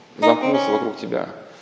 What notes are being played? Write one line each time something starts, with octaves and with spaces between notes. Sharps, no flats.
D#4
C4
C#4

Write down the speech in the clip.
замкнулся вокруг тебя.